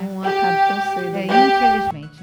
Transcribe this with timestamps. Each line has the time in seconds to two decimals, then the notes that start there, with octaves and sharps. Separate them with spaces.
0.24 G4
1.30 G4